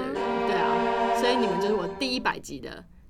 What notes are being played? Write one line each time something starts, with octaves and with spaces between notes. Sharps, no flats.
G3 A#3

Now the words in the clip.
的人，对啊，所以你们就是我第一百集的